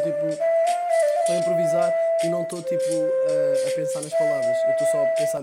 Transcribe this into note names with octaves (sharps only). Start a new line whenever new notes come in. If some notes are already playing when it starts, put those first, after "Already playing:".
Already playing: D5
E5
F5
E5
D5
F5
E5
C5
E5